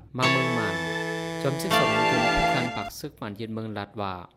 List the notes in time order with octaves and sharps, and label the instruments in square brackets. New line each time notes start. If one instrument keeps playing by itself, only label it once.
[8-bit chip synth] E3 [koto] E4 C#5 A5 [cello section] A4 [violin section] A6
[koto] A3 D5 [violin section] D4 G4 A5 [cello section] F5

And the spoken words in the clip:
มาเมืองมันจอมซึกสมินทุนผู้คันปักซึกมันยืนเมืองลัดว่า